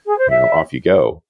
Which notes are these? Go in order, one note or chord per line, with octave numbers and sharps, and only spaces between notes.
G#4
C5
E5